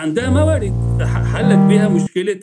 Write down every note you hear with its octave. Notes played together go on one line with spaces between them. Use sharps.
F#2
A#1
D#3 G3